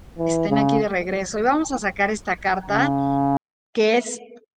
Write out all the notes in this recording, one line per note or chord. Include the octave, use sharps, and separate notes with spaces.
E3
C#3
C#3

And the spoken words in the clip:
estén aquí de regreso. Y vamos a sacar esta carta que es